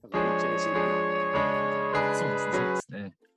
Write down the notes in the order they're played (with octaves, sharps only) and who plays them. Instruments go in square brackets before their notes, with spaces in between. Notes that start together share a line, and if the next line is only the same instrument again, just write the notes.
[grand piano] F3 G#3 D4 G#4 [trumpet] C#5
[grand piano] F3 G#3 D4 G#4
C#3 G#3 D4 G#4
[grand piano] C#3 G#3 D4 G#4 [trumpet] B4
[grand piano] F#3 C#4 G#4